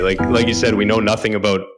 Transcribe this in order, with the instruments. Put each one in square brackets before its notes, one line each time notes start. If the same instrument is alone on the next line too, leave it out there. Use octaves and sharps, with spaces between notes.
[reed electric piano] E2 G2 B3 E4 G#5 F6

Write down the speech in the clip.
Like like you said, we know nothing about